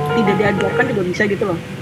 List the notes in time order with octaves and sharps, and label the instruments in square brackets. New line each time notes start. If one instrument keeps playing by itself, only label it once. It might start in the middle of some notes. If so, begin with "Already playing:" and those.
Already playing: [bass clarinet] D3
[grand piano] A#4
G#4
G#4
A#4
A#4